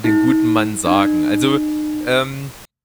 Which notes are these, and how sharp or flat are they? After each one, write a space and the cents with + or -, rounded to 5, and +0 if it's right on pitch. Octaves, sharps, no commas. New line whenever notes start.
D#4 +35
D#4 -40